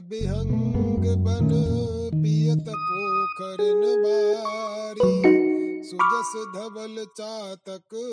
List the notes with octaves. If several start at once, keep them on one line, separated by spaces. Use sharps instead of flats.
F#1
B2 A3
G2 G#3 A#3 B3
F#2
A#2 D#3 A3 C#4
F2 A#2
D#3
D#6
G#4
C#6
F#3 B4
D#4 F#4 C#7
B5 C#6 D6 F6